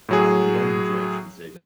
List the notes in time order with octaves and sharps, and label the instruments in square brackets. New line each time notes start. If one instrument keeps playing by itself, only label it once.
[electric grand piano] A2 F#3 G#4